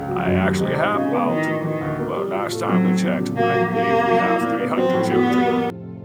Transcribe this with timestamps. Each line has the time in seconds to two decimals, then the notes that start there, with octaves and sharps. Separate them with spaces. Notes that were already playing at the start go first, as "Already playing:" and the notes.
Already playing: C#2
0.08 F#3
0.25 F#2 F#3
0.42 D#2
0.59 C3 G#3
0.78 D#4
0.94 C#3 G#3
1.11 B3
1.29 D#3 E3
1.46 E3
1.64 D#3 E3
1.81 D2
1.99 A#3
2.15 G3
2.33 F4
2.51 A3
2.68 F#3 C4
2.85 C4
3.02 E2
3.19 C#3
3.37 F#3 A#3
3.54 F#3
3.71 C3 A#3
3.89 C2
4.06 F#3
4.24 E4
4.41 A#2
4.59 B3
4.76 F#3 C4
4.94 A2
5.10 B3 F#4
5.28 G3
5.46 A#3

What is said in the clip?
I actually have about. Well, last time we checked, I believe we have three hundred children.